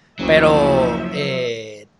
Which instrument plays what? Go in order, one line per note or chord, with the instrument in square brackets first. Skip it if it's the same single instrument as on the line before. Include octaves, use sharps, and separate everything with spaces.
[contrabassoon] F#1 [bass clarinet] D2 [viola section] F3 E5 [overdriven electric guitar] F#3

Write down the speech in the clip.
Pero eh,